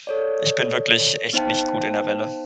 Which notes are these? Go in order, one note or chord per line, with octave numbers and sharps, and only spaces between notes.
A4 C#5 D5
B3 D#4 C5 F5 G5 A5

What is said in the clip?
ich bin wirklich echt nicht gut in der Welle.